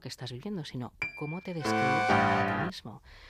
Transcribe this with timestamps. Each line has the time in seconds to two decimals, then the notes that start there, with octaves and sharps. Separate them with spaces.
1.02 D7
1.65 A2 C5 F#5 D6
2.09 A1 G2 G4